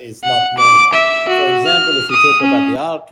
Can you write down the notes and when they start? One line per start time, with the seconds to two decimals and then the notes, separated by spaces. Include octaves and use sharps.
0.24 F#5
0.58 D6
0.93 E5
1.28 F#4
1.66 F6
2.11 D#6
2.42 C#4